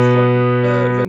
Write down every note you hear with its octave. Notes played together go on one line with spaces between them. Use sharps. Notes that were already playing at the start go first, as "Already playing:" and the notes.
Already playing: B2 B3